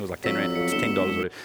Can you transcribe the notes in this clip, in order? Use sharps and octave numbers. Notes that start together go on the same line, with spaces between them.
F2 F#3 E6 B6
F2 C#7
G1 C#7 E7 G7
E1 E7